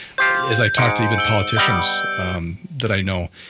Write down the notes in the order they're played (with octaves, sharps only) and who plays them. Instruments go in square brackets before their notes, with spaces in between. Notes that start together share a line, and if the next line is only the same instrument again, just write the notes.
[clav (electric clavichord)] F4 G4 C5 [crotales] G6
[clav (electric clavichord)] G#2 G#3 G5 [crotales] C#7 D7
[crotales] E6 D7 G7
[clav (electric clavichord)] G3 B3 D#5 [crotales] G6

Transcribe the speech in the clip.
as I talk to even politicians um, that I know,